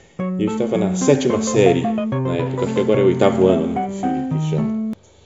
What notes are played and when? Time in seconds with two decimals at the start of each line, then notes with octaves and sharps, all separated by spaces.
0.19 F#3 C#5
0.47 A3 A4
0.75 F#3
1.01 C4 C5
1.30 A3 C5
1.47 C5
1.56 C3
1.66 F5
1.84 A3 F5
1.98 D#5
2.12 C3 C#5
2.25 C5
2.39 C3 B4
2.58 B4
2.67 A3
2.76 C5
2.94 C3 C#5
3.22 A3 D5
3.49 C4 E5
3.76 G3 F#5
4.03 C4 F#5
4.31 D#3
4.58 A3